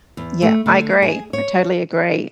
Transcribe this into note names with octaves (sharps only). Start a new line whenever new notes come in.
E2
A3
D3
G#4
C#5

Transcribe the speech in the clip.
Yeah, I agree. I totally agree.